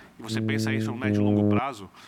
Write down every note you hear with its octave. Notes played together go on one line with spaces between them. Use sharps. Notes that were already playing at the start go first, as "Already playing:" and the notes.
A2
G#2